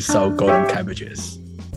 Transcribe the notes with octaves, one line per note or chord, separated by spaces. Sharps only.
D4
G4 C#5 E5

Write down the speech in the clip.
sell golden cabbages,